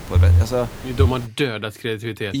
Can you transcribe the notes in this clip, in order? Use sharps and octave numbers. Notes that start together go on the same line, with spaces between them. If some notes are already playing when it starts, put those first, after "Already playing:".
F2
F2